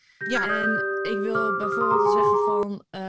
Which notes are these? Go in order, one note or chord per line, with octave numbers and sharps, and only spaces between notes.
G4 G6 A#6
F6 G#6
D5 D#6 G6
D#6 G6
G4
G4
C5 D6 F6
G4 D#6
F6
C6 D#6
G#4 A#5 D6
G#5 C6
G#4 G#5 C6
A#5 D6
G#4